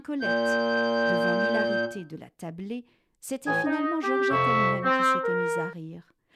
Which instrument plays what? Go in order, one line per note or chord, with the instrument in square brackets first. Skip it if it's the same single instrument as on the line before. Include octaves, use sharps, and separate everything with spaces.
[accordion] A#2 G6
[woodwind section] A2 E3 G#5
D#4
G4
F2 C3 E5 C#6
C4
A#4